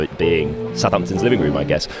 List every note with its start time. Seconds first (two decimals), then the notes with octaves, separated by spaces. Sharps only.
0.22 A#2 A4
0.46 A#3
0.70 F3
0.93 F3
1.17 C#3 G4
1.29 D4
1.40 C#3 C#4